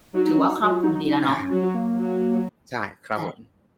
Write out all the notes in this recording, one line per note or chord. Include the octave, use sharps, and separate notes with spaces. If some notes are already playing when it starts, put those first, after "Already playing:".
F#3 D#4
D#4
C#4
D#4
F#3 F#4
F4
D#4
D#4
D#4
C#4
F#3
A#3
F#3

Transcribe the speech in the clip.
ถือว่าครอบคลุมดีแล้วเนาะใช่ครับผม